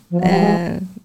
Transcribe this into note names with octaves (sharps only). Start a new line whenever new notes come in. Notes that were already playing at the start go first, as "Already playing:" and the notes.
F3
F#3
G3
G#3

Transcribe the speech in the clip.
eh,